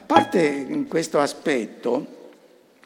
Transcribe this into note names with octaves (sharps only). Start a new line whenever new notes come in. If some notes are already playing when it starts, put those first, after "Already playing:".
G#5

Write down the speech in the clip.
parte questo aspetto,